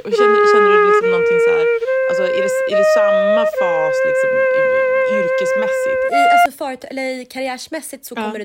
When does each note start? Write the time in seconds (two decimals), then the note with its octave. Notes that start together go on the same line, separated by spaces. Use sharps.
0.12 A#4
0.17 G#4
1.02 A#4
1.81 A#4
1.86 C5
2.71 D#5
3.52 D#5
3.56 C5
6.11 F5